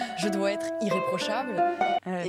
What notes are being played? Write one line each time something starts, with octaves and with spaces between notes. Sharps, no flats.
F#5
E4
C5
D4
F4
F#5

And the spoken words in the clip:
je dois être irréprochable. Ouais.